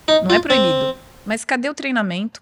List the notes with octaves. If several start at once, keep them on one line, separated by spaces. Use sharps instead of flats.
D#4
F4
C4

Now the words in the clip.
Não hum. é proibido. Mas cadê o treinamento?